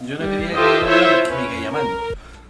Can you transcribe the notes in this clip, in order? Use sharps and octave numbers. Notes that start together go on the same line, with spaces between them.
G3
F4 G4 A4 C5 D#5 E5
E4 F4 C5 C#5 E5
C#4 B4
A#4